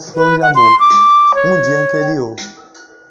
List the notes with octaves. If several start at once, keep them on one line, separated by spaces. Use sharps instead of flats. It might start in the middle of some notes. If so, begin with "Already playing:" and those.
B4
F#5
C6
D6
C#5